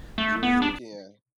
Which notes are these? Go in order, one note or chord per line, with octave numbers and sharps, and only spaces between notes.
A3
B3
D4